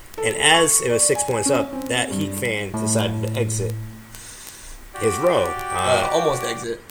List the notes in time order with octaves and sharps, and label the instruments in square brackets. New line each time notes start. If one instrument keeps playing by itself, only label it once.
[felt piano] A4
C#6
D5
G#5
C#4
C4
G2
[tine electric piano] A2
[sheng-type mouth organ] F#4 G4 D5 G5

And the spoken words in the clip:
And as it was six points up, that Heat fan decided to exit his row. uh, Uh, almost exit.